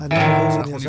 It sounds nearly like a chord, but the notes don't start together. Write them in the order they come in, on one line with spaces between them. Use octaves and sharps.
E3 A2 D#3